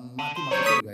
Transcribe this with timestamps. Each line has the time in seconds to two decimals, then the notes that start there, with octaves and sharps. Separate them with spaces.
0.19 D3
0.36 C5
0.51 F#3 D4 C5 C#5
0.66 A3 C#6 D#6 B6 D#7